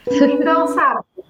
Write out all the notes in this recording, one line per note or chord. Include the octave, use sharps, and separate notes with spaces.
C#4 D4 B4